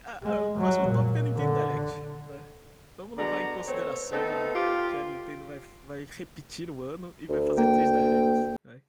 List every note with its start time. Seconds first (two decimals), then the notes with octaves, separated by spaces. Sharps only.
0.23 G#3
0.59 F#3
0.90 A#2
1.36 D3
3.17 B2 D3 G#3 D5 A#5
3.67 A3 B3 C4 C#5
4.12 A3 B3 C4 D#4 A4
4.55 F4 G4
7.29 D2
7.58 A#3 G5